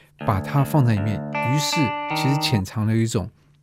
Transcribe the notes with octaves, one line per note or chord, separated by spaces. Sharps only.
D2
D2
D2
D4
D4
D#3